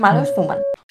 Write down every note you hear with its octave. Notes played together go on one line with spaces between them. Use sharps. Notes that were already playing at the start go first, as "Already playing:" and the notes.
C#5
C#5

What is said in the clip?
malos mm. fuman.